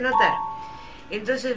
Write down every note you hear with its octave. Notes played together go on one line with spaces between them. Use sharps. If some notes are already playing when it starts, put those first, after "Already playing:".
A5 A#5 C#6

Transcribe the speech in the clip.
notar. Entonces